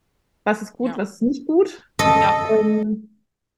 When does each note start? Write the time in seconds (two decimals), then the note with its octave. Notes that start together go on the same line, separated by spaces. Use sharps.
1.99 A4 D#5